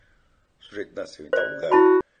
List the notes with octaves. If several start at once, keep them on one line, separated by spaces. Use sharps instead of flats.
C5 D5
E4 F#4 A5 B5